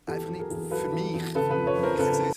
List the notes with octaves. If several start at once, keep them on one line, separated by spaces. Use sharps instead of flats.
E2 G4 A4
F#3
G#4 A#4
E2
F#3 A4 B4
E2
E2
C#3 A4 B4
A4 B4
F2
B4 C#5
F2
A#4 C5
C#3 A4 B4